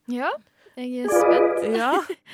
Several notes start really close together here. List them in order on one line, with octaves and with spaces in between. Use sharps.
G#4 D5 F4 B4 D#5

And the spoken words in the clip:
Ja, jeg er spent. Ja.